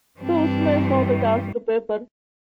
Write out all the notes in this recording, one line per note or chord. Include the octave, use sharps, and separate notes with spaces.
G2 E3 G3 C4 D4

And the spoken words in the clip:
تو اس میں سو پچاس روپے پر